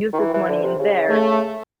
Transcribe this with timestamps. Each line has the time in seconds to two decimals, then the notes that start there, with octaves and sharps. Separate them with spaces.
0.13 D#3
0.19 E3
0.34 E3
0.49 D3
0.63 C3
0.79 C#3
0.94 C#3
1.09 C#3 A3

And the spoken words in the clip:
use this money in there